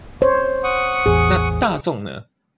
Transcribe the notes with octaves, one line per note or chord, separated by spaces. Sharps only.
C5 C#5
F#5 C#6 D#6
A1 E2 G#4